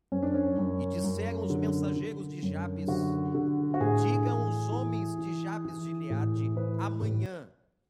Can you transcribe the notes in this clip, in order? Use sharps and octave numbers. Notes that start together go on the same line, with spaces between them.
F#2 C#4
D4
C#4
F#2
F#2
D3
D3
F#2
D3 F#4
D3
F#4
A2 G#4
E3
E3
E3
E3
A2
E3 B4
A2